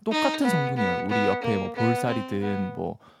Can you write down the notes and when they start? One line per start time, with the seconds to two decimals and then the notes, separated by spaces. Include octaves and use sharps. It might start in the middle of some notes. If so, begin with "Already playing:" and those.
0.11 D#4
0.44 B3
0.76 B3
1.09 B3
1.42 A#3
1.75 B3
2.08 C4
2.41 B3